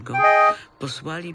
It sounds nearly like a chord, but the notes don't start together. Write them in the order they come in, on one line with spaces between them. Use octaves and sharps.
G5 G#4 D#5